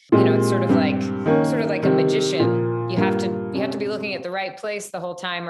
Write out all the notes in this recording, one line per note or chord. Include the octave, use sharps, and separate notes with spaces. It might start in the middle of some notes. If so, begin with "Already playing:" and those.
A#2 G#3 C4 G4
G2 G3 C4 G4
D#3 A#3 C#4
C3 D#3 G3 C4
A#2 F3 A#3
G2 G3 A#3 F4
C3 G3 C#4